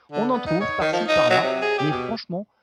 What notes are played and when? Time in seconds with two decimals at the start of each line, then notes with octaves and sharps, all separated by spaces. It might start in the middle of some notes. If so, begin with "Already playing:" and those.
0.12 D3
0.34 B3
0.47 D#4
0.61 C#5
0.81 D#3
0.93 F3
1.08 D#4
1.30 F#3
1.43 C3
1.62 G#4
1.78 G4
1.91 B2